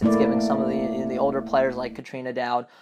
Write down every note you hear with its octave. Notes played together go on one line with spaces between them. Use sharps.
A3 A#3 E4 D5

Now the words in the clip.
It's giving some of the the older players like Katrina Dowd